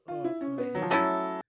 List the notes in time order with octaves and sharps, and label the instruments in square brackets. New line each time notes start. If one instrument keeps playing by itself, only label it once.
[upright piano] F4
E4
C#4
B3
F#3
F3
[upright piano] F#3 [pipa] A3 C#4 E4 A4